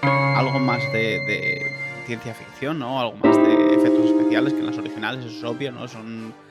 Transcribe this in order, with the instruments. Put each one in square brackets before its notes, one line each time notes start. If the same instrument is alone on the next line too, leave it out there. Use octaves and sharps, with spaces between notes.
[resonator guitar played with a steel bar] C#3 C#5 [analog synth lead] C7
[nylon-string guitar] D#4 E4 G4 C5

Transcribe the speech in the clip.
algo más de, de, ciencia ficción, ¿no? Algo más de efectos especiales que en las originales, eso es obvio, ¿no? Son